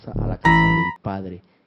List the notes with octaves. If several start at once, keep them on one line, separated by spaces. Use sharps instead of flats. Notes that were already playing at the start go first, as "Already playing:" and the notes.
D1
A1 E3 A#5 B5 A#6